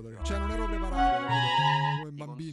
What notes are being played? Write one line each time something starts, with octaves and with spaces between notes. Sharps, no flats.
C#2 E4
F1
C#4 F#5
B2 G#5 A#5 B5
D3